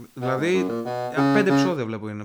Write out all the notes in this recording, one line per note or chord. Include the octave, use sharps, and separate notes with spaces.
B2
G#2
F#2
A#2
B2
C#3
C#3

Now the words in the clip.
Δηλαδή, α, πέντε επεισόδια βλέπω είναι.